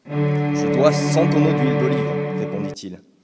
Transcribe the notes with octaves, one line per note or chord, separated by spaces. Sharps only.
D3 F#3